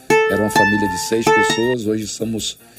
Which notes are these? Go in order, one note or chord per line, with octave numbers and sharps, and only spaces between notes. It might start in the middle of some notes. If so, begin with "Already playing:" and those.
A4
A5
A4
A#5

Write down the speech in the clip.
Era uma família de seis pessoas, hoje somos